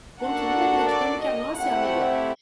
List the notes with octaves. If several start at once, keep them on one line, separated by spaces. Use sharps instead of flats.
A#3 D4 F#4 A4 F#5
D5
D#5
A3 C4 E4 G4 F#5